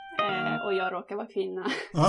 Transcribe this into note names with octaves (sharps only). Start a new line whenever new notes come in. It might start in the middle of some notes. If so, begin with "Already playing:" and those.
Already playing: G5
D#5
D#3 A#3 F5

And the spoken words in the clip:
eh, och jag råkar vara kvinna.